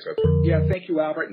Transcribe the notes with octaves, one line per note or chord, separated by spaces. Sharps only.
A4
F2 D3 F3 A#4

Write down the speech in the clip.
cetera. Yeah. Thank you, Albert.